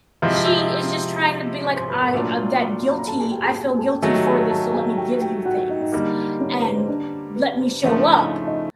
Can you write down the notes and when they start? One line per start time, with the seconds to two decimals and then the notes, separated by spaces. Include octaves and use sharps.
0.22 C3 F3 G#3 C4 E4 F5 F6
0.34 F5 F6
0.46 E5 E6
0.58 D#5 D#6
1.65 C#5 C#6
1.76 C5 C6
1.89 B4 B5
2.00 A#4 A#5
2.13 A#2 F#3 A3 D4 F4
2.79 C6
2.89 B5
2.98 A#5
3.08 A4 A5
3.20 G#4 G#5
3.31 G4 G5
3.43 G#4 G#5
3.79 A4 A5
4.03 D#3 F#3 A3 G#4 G#5
4.15 G4 G5
4.26 G#4 G#5
4.38 A4 A5
4.50 A4 A5
4.74 G#4 G#5
4.98 G4 G5
5.21 G4 G5
5.45 F#4 F#5
5.57 F#4 F#5
5.69 D#4 D#5
5.81 D#4 D#5
5.92 D3 G3 A#3 D#4 D#5
6.40 C#4 C#5
6.52 C5
6.64 B4
6.76 C5
6.88 D4 D5
7.36 B4
7.60 C5
7.83 C#3 F3 A3 C#4 C#5
7.95 D4 D5
8.07 E4 E5
8.19 D#4 D#5
8.46 D#4 D#5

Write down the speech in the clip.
she is just trying to be like i uh, that guilty i feel guilty for this so let me give you things and let me show up